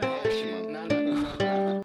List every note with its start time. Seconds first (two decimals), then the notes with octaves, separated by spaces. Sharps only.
0.02 C4
0.25 A3
0.90 D4
1.40 G3